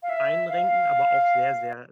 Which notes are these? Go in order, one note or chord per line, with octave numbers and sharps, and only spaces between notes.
F5
E5
F5